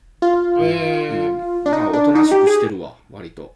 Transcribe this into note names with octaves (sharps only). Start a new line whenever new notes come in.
F4
D4
D#4
D4
D#4
G4
G#4